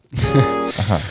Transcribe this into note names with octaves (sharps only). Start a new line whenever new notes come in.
A#2 G3 A#3 C#4 G#4